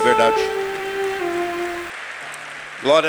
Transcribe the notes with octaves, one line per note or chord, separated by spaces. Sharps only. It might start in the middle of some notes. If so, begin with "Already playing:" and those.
Already playing: A4
G4
G4
F4